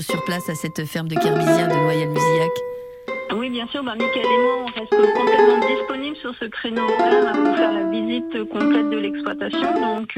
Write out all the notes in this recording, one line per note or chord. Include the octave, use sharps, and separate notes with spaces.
C5
F4
G#4
F4
E4
F4
B4
B4
C5
C5
B4
G#4
A4
B4
A4
G#4
A4
C5
B4
A4
F4
G#4
F4
D4
F4
E4
D4
E4
F4
A4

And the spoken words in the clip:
sur place à cette ferme de Kerbisien de Noyal-Musillac? Oui, bien sûr. Ben, Mickaël et moi, on reste complètement disponibles sur ce créneau horaire là pour faire la visite complète de l'exploitation. Donc,